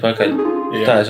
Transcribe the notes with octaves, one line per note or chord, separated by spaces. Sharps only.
A4
D#4
C#4
G#4
F4